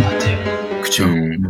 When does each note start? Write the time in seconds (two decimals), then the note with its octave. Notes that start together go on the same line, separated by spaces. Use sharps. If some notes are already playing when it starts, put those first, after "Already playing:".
Already playing: G2
0.11 G#3
0.19 A3
0.46 G#3
0.71 G3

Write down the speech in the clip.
것 같아요. 그죠. 음.